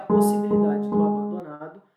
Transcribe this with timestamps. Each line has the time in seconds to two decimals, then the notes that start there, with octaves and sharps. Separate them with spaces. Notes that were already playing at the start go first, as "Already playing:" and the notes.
0.10 G#3
0.51 G#3
0.92 G#3